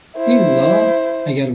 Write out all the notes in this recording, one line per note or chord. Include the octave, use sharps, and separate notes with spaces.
E4 C5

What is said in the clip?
Illo agar